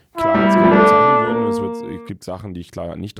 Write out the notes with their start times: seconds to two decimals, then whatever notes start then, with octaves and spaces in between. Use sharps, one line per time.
0.17 E4
0.34 G3
0.56 F3
0.64 G3
0.71 A3 D4
1.27 A#3